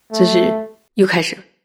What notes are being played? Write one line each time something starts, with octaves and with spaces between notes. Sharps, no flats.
A3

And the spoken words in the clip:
这是又开始了，